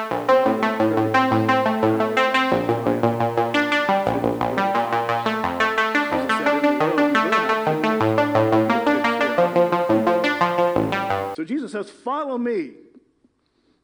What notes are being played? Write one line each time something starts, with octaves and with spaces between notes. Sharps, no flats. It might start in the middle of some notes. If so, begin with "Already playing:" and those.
Already playing: A3
A#1
C4
A2
A3
A2
A2
C4
A2
C4
A3
A2
A3
C4
C4
A#1
A#2
A#1
A#2
A#2
A#2
D4
D4
G3
A#1
A#1
A#1
G3
A#2
A#2
A#2
A3
F2
A3
A3
D4
F2
A3
D4
D4
D#3
D4
A3
A3
A3
D#3
A3
A2
D4
A2
A2
A#3
D4
A#3
D4
F3
F3
F3
A2
F3
D4
F3
F3
A1
G3
G2